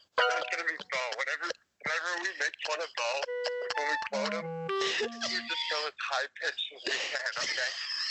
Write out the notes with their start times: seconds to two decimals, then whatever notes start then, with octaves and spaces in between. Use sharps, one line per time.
0.18 B4 D#5 F#5 F6 F#6
3.28 B4
3.75 A5
4.13 G#3
4.42 E3
4.69 G4
5.00 A#3
5.49 A#5